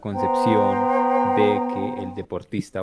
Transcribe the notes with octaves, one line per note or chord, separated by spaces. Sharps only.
B3 C5 G5 A#5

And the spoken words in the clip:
concepción de que el deportista